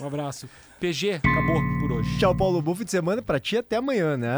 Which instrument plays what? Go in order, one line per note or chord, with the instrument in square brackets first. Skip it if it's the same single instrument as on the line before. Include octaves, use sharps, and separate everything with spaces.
[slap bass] A#1 G#2 [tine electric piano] C#3 A6 [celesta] C6 B6 C#7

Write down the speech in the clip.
Um abraço. PG, acabou por hoje. Tchau, Paulo. Bom fim de semana pra ti até amanhã, né?